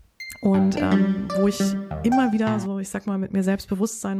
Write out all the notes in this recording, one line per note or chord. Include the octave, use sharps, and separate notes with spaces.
C7
G2
D4
G3
D5
G3
D#2
G5
A#2